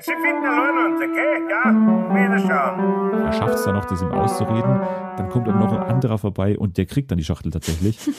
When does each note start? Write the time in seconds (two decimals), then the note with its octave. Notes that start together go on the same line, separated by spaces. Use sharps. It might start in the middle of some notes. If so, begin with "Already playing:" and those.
0.07 E4
0.24 D4
0.42 D4
0.58 E4
1.65 A3
1.87 F#3
2.10 G3
2.44 F#3
2.78 G3
3.12 A3
3.46 B3
4.13 G3
4.31 F#3
4.48 F#3
4.64 G3
4.82 F#3
5.49 G3
5.71 F#3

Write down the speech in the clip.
Sie finden allein unter, gell? Ja, wiederschauen. Er schafft es dann noch, das ihm auszureden. Dann kommt aber noch ein anderer vorbei und der kriegt dann die Schachtel tatsächlich.